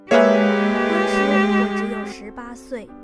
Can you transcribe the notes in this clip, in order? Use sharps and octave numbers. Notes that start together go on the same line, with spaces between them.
G#3 A#3 G4 G#4 B4 C#5 E5